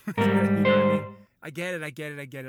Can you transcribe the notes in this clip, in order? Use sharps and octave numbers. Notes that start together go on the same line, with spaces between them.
G#2 G3 A#4
C5